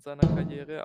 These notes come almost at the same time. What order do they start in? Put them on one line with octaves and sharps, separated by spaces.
D#3 A3 F3